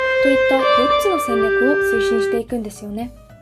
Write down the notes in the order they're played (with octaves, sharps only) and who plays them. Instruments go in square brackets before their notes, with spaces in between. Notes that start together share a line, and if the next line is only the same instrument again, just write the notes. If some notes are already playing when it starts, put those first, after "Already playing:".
Already playing: [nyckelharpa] C5
D5
G4